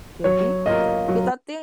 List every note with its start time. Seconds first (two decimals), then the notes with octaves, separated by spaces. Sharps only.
0.24 F#3 C#5
0.66 A#3 F4 A#4 D#5
1.08 F#3